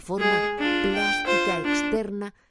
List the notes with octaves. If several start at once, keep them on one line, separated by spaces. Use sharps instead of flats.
G#3 G#4
D4 F4
G5
F4 C5
D4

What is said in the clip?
forma plástica externa